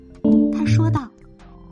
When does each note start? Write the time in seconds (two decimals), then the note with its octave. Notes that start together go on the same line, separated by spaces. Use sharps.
0.24 A3 D4
0.67 A2